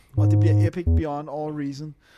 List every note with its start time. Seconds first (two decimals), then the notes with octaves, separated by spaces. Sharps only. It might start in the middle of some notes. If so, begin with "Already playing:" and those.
0.17 G#2
0.86 E2